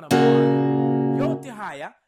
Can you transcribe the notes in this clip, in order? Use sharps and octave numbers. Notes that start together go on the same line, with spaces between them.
A#2 C#3 A#3 F#4